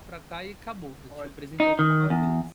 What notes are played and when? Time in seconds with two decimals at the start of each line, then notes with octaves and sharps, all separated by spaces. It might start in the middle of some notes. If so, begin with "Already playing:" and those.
1.60 D#4
1.79 D#3
2.10 E2